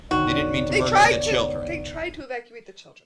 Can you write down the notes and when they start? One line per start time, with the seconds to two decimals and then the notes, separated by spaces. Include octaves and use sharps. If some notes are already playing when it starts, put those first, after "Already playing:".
0.11 F1 B1 D3 D#3 B3 F#4 C#5 D5